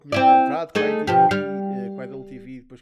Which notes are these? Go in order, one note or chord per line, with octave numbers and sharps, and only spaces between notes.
C4 E4 D5
A3 D#4 G#4
B2 F3 G4
G3 F5